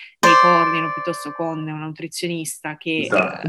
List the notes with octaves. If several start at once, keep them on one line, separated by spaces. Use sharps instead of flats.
C5 D5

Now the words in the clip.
mi coordino piuttosto con una nutrizionista che esatto.